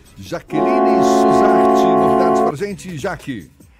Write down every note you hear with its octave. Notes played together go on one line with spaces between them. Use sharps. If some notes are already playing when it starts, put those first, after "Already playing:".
A3 C#4 F4 F#4